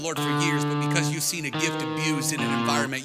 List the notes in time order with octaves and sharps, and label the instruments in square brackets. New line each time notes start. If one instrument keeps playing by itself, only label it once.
[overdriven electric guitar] D3
D#3
A#2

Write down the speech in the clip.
Lord for years, but because you've seen a gift abused in an environment,